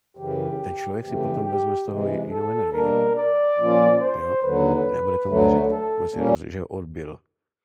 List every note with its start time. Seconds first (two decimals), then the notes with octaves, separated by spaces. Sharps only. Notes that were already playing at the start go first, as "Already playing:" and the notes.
0.17 F#2 C#3 E3 G4
1.02 F2 C#3 E3 A3 G4
1.45 G4
1.88 C3 E3 G#3
2.30 A4
2.73 B2 G3 A#3 D4 A#4
3.15 D5
3.57 A#2 F3 A#3 C#4 F4
4.00 C5
4.43 D#2 D3 F#3 B4
5.28 D2 D3 F#3 A3
5.71 A4
6.13 A#2 G3 A#3 C#4